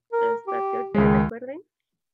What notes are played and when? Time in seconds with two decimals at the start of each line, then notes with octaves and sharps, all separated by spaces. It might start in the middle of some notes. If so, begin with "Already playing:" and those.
0.12 A#4
0.47 G4
0.94 C#2 D#3 G#3